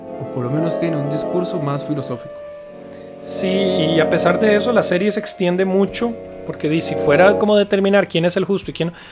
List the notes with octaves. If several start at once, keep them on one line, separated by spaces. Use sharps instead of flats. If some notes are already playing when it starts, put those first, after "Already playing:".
Already playing: G#2 F3 A3 C4
F5
E5
D#5
C#5
D5
E5
D#5
E5
D#5
E5
D5
F#2 D3 F#3 A#3
D#5
D5
D#5
F5
F#2 D#3 F#3 A3
G5
G5
G#5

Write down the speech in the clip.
o por lo menos tiene un discurso más filosófico. Sí, y a pesar de eso, la serie se extiende mucho porque si fuera como determinar quién es el justo y quién no,